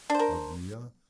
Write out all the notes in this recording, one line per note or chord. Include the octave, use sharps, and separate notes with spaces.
D4 A#4 C5